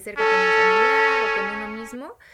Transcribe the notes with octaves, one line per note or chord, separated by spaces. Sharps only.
C#4 A4